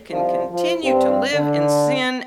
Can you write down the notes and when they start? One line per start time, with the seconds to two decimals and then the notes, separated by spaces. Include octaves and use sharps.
0.10 C2 F3
0.50 F3
0.83 G2 C4
1.33 D3